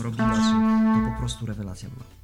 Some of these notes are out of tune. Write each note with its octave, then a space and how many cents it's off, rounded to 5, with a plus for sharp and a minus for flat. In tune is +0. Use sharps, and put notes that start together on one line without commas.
A3 +5